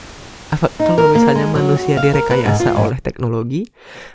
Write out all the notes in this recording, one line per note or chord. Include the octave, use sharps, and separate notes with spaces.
D#4
A#4
A#3
G#3
F#3
F#4
F5
A#4
B4
G#2
F4
G#2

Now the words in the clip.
Apa kalau misalnya manusia direkayasa oleh teknologi,